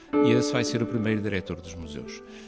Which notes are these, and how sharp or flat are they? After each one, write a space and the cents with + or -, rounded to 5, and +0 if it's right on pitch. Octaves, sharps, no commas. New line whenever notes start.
D4 +0 A4 -35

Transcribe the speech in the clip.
e esse vai ser o primeiro diretor dos museus.